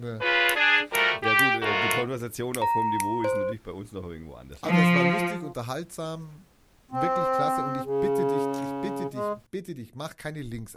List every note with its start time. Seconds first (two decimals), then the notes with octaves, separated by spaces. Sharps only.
0.21 C#3 F4 B4
0.56 D4 G#4
0.92 F3 G3 A3 F#4 A#4
1.23 G4
1.63 G#2 C#3 A3 F4 F#4 A#4
2.62 A#5
3.24 C5
4.68 F3
6.91 C4
7.83 C#3
9.13 G#3